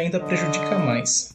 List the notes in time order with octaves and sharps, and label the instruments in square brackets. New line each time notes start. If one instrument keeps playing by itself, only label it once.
[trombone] D3 [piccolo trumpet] D#5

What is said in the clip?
ainda prejudica mais.